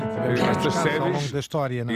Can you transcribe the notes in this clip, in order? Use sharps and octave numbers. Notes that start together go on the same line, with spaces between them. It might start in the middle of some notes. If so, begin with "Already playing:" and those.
Already playing: G#2 A3
E3 G#3 B3 E4
F#3
F#1 G#3
F#2 E3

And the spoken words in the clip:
Sim, tivemos vários Estas casos ao séries- longo da história, não é?